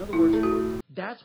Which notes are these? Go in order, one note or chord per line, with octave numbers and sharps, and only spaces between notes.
A2 E4
A3
F#4
A3